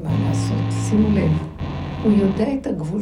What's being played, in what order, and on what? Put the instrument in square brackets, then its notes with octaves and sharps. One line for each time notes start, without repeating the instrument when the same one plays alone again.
[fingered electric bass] A2 F3 C#4
F2 D#3
F1 F#2 D3